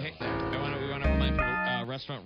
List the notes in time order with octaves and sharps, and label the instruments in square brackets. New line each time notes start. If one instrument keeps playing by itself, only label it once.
[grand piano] D1 A1
[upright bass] C#2 F#3 [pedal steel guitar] D#3 [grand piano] D#4
[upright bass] F#3 [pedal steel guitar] D#5 F5 A5